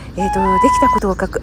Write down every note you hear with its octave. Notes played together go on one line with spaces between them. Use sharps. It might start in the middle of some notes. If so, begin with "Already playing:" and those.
G#5
A5
B5